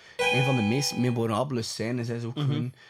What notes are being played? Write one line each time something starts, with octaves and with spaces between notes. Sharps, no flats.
B4 G5 G#5